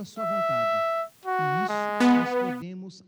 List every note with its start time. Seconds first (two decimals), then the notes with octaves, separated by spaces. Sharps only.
0.19 E5
1.26 F#4
1.69 G#3
2.00 B3